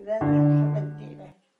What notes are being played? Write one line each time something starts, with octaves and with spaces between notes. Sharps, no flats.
D3